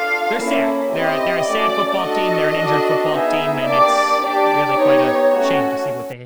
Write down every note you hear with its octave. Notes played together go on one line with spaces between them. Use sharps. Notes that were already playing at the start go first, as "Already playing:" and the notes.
Already playing: D4 F4 A4 F5
A#3 C#4 E4 A4
C4 E4 G4 D#5
A3 C#4 F#4 D5
D4 F#4 A4 D#5
D4 F#4 A4
B3 D#4 G#4 E5
A#3 D4 G4 D5
D4 G4 D5
B3 D#4 G4 C#5
A3 C#4 F#4